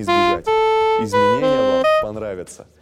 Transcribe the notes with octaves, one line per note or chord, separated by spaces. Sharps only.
F4
A4
B4
C4
D#5